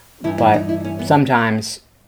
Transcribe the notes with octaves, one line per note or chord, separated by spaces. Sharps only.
G2 E3 E4
E4
D#4
E4
C#4
B3